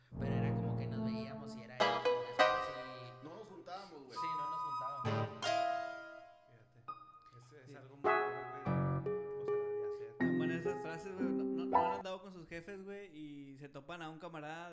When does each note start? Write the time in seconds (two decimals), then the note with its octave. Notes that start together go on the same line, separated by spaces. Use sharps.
0.14 F1 F2 A#2 C#3 A#3
0.83 A3
1.80 E3 G3 A#3 G#4 B5
2.05 B4
2.39 G4 C5 D#5 F#5 B5
4.16 B5 D#6
5.05 A2 D3 G3 G#3
5.42 E4 D#5 F5 C6
6.88 D#6
8.04 F#4 G#4 E5
8.65 F#1 D6
9.06 G#4
9.48 G#4
10.20 C3 F3 A#6
10.65 G#4
11.17 G3 C4
11.72 B4 E5 F5 G5 A5 B5